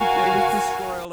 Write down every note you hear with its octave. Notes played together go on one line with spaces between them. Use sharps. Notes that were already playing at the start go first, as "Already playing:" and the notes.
Already playing: F#4 A#4 F5 G#5